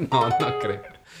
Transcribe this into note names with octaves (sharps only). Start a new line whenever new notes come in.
A#5
A4
F#5
G#4